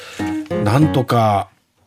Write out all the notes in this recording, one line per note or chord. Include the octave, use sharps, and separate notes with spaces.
F#2 D#4
F3 G#3
F#2 C#4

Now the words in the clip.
なんとか、